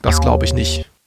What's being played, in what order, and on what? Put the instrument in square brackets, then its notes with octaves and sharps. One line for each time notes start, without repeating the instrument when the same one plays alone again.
[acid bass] D#2